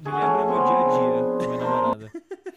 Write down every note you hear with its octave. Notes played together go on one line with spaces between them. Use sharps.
F#4 G#4
A3 C#4
F3 B3 C4 G#4
D4
A#3 D4 C5 C6